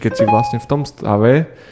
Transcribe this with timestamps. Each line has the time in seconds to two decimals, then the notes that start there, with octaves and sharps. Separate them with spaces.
0.11 C5
0.19 C#5
0.28 G#5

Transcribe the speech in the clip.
keď si vlastne v tom stave